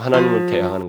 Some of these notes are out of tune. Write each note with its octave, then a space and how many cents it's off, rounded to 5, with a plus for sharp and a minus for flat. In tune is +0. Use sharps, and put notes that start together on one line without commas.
F3 +30